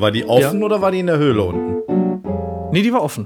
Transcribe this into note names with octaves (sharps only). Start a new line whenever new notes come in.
A3 D#4
B4
F#2
B3 F4 A4
C3 F#3 G3 A#3 D4 F#4
F2 G3 G#4 C#5 F5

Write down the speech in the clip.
war die offen oder war die in der Höhle unten? Nee, die war offen.